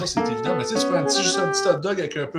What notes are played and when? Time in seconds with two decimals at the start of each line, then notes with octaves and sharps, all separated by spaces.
0.17 A#3 A4
0.46 B3
0.75 B3 C#4
1.04 G#4
1.14 G4
1.23 F#4
1.33 G4